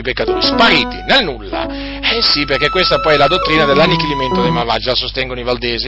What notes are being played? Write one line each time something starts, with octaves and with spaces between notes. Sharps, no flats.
A4
F#4 E5
E4
C#4
B3
F#5
E4
C#4
E6
E6
C#5
C#5
B4 C#6
A3
F#3
E3 B5
F#3
E3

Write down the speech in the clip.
i peccatori, spariti, nel nulla. Eh sì, perché questa poi è la dottrina dell'annichilimento dei malvagi, la sostengono i valdesi,